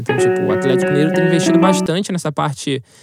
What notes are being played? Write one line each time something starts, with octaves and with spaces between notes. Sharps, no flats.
G#4
F#3 F#4
F#3
F#3
F#3
F#3 E4
D4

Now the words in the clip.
Então, tipo, o Atlético Mineiro tem investido bastante nessa parte.